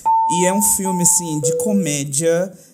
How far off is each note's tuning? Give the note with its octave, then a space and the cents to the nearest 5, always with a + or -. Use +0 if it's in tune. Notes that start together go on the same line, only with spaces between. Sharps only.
A5 +35
A5 +10
B4 -10